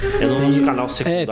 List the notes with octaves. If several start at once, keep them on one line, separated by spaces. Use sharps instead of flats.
G4
G#4
C#4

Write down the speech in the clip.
É no tem, nosso canal secundário.